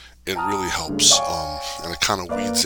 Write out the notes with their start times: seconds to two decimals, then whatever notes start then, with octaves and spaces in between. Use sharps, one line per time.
0.35 G5 A5 A#5 D#6 F6
0.87 D2 G2 C#3
1.10 C#5 D5 F5 G5 G#5 C#6
2.29 A#3 B4 D5 F5